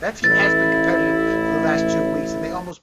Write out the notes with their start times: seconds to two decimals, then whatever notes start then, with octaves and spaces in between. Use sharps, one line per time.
0.24 A1 E4 A6